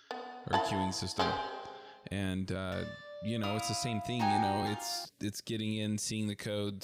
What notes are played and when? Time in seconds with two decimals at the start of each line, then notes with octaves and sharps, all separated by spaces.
0.11 B3
0.53 E4 A5 B5
1.19 G#3 C4 G4
2.72 D5
3.43 E4 F5 D#6
4.19 D#4 F#4 G4 G#5
4.66 F4 F5